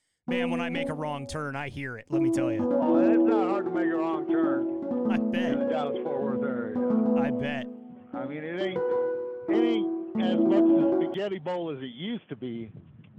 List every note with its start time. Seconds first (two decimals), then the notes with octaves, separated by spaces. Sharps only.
0.28 B3
0.74 C#4
2.13 E4
2.36 C#4
2.59 B3
2.71 C#4
2.82 B3
2.88 E4
2.94 C#4
3.05 E4
3.28 A4
3.52 F#4
3.66 F#4
3.74 E4
3.97 F#4
4.13 F#4
4.29 E4
4.43 C#4
4.82 C#4
4.91 B3
5.05 A3
5.36 B3
5.52 C#4
5.61 C#5
5.67 B4
5.83 A4
5.94 F#4
6.06 B4
6.21 A3
6.30 B3
6.75 B3
6.90 A3
7.06 B3
8.14 C#4
8.61 F#4
8.76 B4
8.91 B4
9.48 E4
9.53 F#4
10.15 A3
10.22 B3
10.31 C#4
10.38 E4
10.46 F#4
10.57 E4
10.69 C#4
10.80 C#4
10.92 F#4